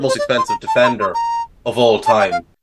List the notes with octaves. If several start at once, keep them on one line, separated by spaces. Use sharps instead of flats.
C5
D5
C6
A#5
A5
C6
A#5
C6
A#5
A5
G5
F5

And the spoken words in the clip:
most expensive defender of all time,